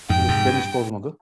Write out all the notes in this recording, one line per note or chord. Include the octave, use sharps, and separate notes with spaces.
F2 G#2 G5
G#2 C3
G2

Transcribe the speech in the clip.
ilişkilerini hiç bozmadı.